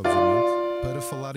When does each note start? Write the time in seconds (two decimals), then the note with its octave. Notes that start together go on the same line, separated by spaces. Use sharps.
0.04 F4 D5